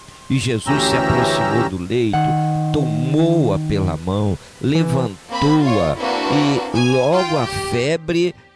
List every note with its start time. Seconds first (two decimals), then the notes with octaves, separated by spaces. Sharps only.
0.67 D2 E3 C#4 G4 A#5 E6
2.13 D#3 F#5
4.75 E3
5.29 A#3 C4 B5
5.60 F4 C#5
5.99 A#3 C4 D4 E4 F#4 B4
6.73 G#5
7.11 F4 G5
7.45 G4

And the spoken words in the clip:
E Jesus se aproximou do leito, tomou-a pela mão, levantou-a e logo a febre